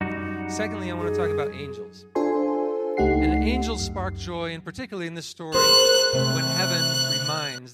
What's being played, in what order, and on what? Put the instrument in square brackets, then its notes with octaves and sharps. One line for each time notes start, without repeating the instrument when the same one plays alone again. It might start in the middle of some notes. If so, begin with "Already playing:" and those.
[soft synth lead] F#2 [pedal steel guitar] G3 D#4 F#4
[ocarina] G#4
[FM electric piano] D4 F4 A4 C5 G#5 C6
C#2 A3 D#4 G4 F#5 C7
F#2
[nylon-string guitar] G#4 A#4 C5 [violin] F#6
[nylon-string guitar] C3 A3 [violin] F#6